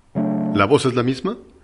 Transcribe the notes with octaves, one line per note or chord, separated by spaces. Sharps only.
C#3 F#3 A3 D4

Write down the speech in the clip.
La voz es la misma,